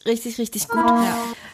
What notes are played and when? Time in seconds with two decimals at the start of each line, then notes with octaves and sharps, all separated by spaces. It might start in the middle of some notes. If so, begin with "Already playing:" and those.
0.69 A#4
0.76 E4
0.82 A#3